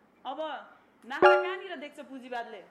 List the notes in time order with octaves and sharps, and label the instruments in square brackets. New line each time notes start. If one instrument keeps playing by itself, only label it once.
[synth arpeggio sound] F#4 D5 G#5 F6